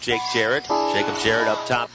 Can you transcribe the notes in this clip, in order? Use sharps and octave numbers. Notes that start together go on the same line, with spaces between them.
F#5 B5
D4 E4 G#4
D#5 B5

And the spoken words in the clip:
Jake Jarrett. Jacob Jarrett up top.